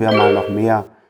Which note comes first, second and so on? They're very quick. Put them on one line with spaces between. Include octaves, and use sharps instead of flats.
C5 D#5 G4 A4 A#4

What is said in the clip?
wir mal noch mehr